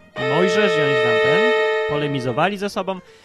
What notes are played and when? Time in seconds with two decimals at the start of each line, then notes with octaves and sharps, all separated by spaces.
0.16 A4 D#5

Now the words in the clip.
i Mojżesz i oni tam ten polemizowali ze sobą.